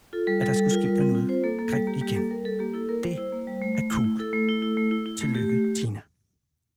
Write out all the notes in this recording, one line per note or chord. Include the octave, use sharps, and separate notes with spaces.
F4 A4
G3 A4
G3 A4
G3 A4
F4 A#4
G3
C4
F4
F4 C5
A#3 A4
A#3 A4
G3 A4
A#3 G4
G3 G4
A#3 A4
G3 A#4
G3 A4
A#3 G4
E4 A4
A#3 A#4
G3 C5
E4
A#3
G3
A3
A3
E4
E4
E4 A4
A3
E4
E4
A3
E4
E4
A3
A3 G4
A3
A3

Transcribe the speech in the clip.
at der skulle ske der noget grimt igen. Det er cool. Tillykke, Tina.